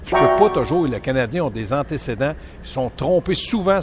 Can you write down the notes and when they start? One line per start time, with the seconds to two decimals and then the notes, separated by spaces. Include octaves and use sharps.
0.12 F#4 D5 E5 G5 A#5 C#6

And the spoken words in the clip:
Tu ne peux pas toujours, et les Canadiens ont des antécédents, ils sont trompés souvent